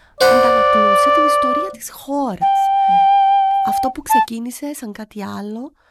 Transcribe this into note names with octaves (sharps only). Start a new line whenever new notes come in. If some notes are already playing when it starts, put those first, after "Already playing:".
C5 D5 F#5 B5
G5
A5